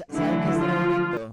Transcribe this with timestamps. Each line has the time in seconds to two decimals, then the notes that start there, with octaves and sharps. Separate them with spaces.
0.13 D3 E3 F#3 A3 E4
0.59 F3 F4